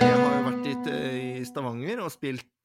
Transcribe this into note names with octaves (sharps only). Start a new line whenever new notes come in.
B3